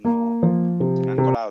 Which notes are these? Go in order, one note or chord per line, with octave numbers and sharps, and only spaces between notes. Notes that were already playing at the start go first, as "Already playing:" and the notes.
A#3
F3
C3
C3